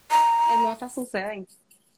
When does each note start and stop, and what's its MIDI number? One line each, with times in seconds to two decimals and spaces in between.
0.11 0.66 82